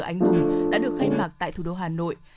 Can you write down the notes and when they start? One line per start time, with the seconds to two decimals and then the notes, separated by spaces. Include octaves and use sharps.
0.20 F3 A3 D4
0.98 D3 G#3 C#4 F4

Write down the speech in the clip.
anh hùng đã được khai mạc tại thủ đô Hà Nội.